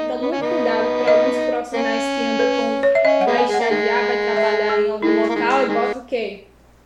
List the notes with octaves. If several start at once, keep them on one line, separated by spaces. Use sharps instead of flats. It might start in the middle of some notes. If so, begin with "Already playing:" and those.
Already playing: D#4
B3
C#4
B3 D#4
D#5
A#3 C#4
B4
C#5
E5
C#4 D#5
F#5
G#3 B3
G#5
G#3
F#5
A#3
D#3 G#3
E5
G#4
D#3 G#3 E4
A#3
D#3 G#3
D#3 G#3